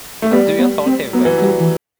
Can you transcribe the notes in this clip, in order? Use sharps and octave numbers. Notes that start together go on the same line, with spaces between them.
A3
G3 B3
B3
C4
F#3 B3
E3
F#3 G3
E3